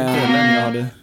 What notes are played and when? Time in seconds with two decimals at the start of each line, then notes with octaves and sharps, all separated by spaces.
0.08 A4
0.13 B3
0.19 A#4
0.25 A#3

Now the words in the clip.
en jag hade...